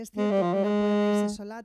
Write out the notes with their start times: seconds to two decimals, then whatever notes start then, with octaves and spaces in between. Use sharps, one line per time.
0.16 G#3
0.31 G3
0.42 F3
0.53 G3
0.64 G#3